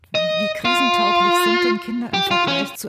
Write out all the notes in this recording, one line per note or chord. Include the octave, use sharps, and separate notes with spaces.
D#5
F4
G4
F4
C#4